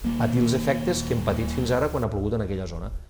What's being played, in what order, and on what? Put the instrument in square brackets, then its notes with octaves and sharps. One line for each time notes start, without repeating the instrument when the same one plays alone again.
[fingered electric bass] D#1 D#2 A#3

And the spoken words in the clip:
patir els efectes que hem patit fins ara quan ha plogut en aquella zona.